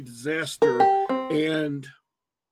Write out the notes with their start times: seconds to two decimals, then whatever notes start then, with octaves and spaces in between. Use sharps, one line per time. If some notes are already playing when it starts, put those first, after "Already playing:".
0.62 A#4
0.80 G4
1.09 C4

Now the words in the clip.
disaster and